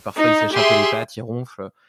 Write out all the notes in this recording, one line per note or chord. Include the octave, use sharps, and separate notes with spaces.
D#4
G4 G#4 E5 C6